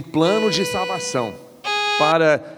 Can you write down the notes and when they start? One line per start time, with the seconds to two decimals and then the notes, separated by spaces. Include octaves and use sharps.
0.23 B4
1.64 G#4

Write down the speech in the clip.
plano de salvação para